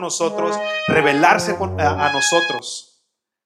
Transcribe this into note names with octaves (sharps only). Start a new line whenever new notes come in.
G#3
D#5
G#4
F3
F#2
G#5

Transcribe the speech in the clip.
nosotros, revelarse a, nosotros.